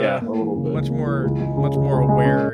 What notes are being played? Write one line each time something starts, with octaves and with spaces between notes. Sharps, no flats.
A#3
E3
C#3
C#2
A#3
E3
C#2
G#3
C#3
C#2
C#2
G#3
C#4